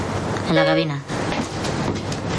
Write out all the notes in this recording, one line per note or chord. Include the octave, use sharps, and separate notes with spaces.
C#5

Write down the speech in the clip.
En la cabina.